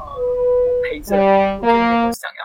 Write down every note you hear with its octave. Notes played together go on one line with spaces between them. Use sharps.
B4
G3
A#3